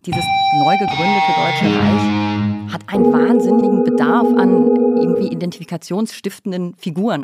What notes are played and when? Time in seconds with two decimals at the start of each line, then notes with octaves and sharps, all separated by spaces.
0.13 G5
0.89 D#5 G5
1.62 G#3 D#4
1.80 G#2
2.95 A#3 B3 G#4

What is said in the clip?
Dieses neu gegründete Deutsche Reich hat einen wahnsinnigen Bedarf an irgendwie identifikationsstiftenden Figuren.